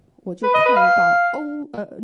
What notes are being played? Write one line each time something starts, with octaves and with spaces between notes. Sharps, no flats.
B4
D#5
B4
F5